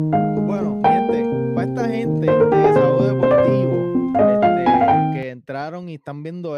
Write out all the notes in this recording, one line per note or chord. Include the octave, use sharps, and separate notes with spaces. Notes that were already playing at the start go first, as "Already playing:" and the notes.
Already playing: D#3
G#3 F5
G#3
G#3
A#3 G5
A#3
C3
C3
A#3
D#3
A#3 C5
A#4
D#3 G4
G#4
C3 C5
C3
C3 C5
D5
C5
C3
F3
C4
F5
G#3 D#5
F3 F5
C4 G#5
G5
F5
D#3 G5